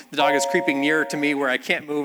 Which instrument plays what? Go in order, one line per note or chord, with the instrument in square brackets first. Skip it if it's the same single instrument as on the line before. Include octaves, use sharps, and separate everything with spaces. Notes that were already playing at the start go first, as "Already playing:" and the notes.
[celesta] C#5 F5 A#5